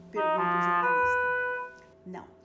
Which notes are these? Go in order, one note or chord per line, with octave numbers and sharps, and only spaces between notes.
D#4
F3
B4